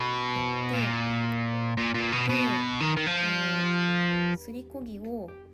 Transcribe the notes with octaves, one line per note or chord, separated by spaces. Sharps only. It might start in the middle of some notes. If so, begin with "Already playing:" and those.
Already playing: B2
A#2
A#2
A#2
B2
B2
D#3
D#3
F3